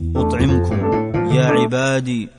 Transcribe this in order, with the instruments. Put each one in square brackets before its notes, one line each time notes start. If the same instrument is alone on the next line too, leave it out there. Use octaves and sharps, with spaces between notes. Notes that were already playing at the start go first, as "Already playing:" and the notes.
Already playing: [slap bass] E2
[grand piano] A3 D4 A4
[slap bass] E2
[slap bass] F2 [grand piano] F3
[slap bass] G2
[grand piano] A3 D4 A4
[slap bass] A2
[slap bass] A#2 [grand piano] F3
[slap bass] D3
[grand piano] A3 D4 A4